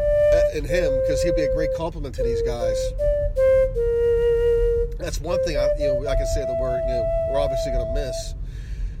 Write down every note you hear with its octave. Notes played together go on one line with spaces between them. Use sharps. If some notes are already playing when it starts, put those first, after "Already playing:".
Already playing: D5
C5
C5
A#4
C5
D5
C5
A#4
C5
D5
D5
E5